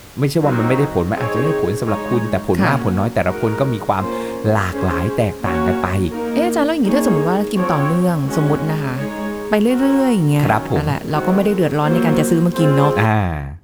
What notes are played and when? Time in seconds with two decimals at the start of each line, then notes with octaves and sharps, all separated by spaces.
0.43 F#3 C4 D#4 F#4 A#4
1.14 C4 D#4 G#4 C#5
1.86 G#3 D#4 G#4 C#5
2.57 F#3 A#3 C#4 F#4
3.28 G#3 D#4 F#4 A#4
4.00 A#3 C#4 F4 C5
4.71 G#3 C#4 G#4 C5
5.42 A#3 C#4 F#4 C#5
6.13 A#3 D#4 A#4
6.84 A#3 D#4 G#4 C#5
7.56 F3 C4 F#4 C#5
8.27 D#3 G#3 C#4 F#4
8.98 G#3 D#4 G#4 C#5
9.70 C4 F#4 A#4
10.41 D#3 F#3 C#4
11.12 D#3 G#3 C4 F#4
11.83 F#3 A#3 F4 C5
12.55 G#3 C4 F4 G#4 C5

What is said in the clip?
ไม่ใช่ว่ามันไม่ได้ผล มันอาจจะได้ผลสำหรับคุณ แต่ผลค่ะมากผลน้อยแต่ละคนก็มีความหลากหลายแตกต่างกันไปเอ๊ะอาจารย์แล้วอย่างนี้ถ้าสมมติว่ากินต่อเนื่องสมมตินะคะไปเรื่อยๆอย่างเงี้ยครับผมนั่นแหละเราก็ไม่ได้เดือดร้อนในการจะซื้อมากินเนาะอ่า